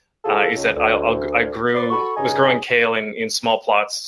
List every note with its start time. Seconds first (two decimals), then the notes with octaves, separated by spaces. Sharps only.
0.24 C#3 E4 F4 G#4 A4
0.56 C#2
0.75 D2
1.74 B4 C5 D5
1.90 F#4 A4 B5 C#6
2.16 G2 C#3 D#4 D#5 G#5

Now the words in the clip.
uh, is that I, I'll, i grew was growing kale in in small plots.